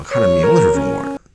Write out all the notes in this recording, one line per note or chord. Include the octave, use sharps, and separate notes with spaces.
C#5
A#4
C#4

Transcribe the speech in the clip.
看这名字是中国人，